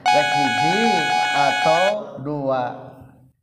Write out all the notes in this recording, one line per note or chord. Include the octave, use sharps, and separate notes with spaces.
F#5 G#5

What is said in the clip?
rek hiji atau dua.